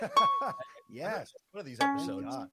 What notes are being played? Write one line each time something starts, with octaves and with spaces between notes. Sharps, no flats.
C#6
C#4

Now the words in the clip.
yes, one of these episodes.